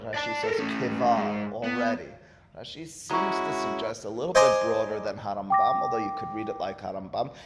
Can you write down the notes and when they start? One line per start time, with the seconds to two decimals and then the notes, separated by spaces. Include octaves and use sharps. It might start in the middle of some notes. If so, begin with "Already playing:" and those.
0.14 D5 A5
0.43 A4 A#4
0.58 A2 C#4
1.16 G#2
1.64 B3
3.11 G#3 C#4 E4 F#4 A#5 C#6
4.35 C5 D5 D#5 G#5 A#5 C6
5.50 G5 D6 A#6